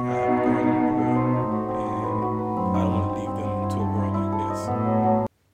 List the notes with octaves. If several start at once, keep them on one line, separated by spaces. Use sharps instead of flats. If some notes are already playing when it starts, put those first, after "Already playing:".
Already playing: B2 F#4
E5
D#4
D#4
D#4
A4
B2 A4
C5
D#4
A2 F#4
C4
C4
B4
F#4
B4
F#2 C4
D#4
C4
G2 C4
C4
C4
E4
A4
E4
E4
A4
D#5
A2 B3
F#3
F#3